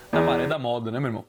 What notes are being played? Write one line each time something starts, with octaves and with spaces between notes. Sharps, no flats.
E2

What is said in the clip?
na maré da moda, né, meu irmão?